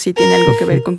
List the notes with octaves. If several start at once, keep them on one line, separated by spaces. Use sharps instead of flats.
A#4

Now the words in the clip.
sí tiene algo que ver con